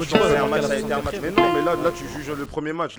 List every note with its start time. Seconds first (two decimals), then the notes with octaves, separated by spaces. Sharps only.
0.15 A3
1.38 F4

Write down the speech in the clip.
Je en train match, ça a été un match. Mais non, mais là, là, tu juges le premier match.